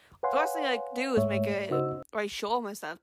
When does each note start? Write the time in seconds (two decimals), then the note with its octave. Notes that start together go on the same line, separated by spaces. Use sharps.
0.23 B4 C#5 F5 F#5 G#5 C6
1.17 G#2 G#3 A3 C#5 E5
1.71 C#3 D#4 F#4 C5 D#5 E6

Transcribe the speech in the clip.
the worst thing I do is make a right show of myself.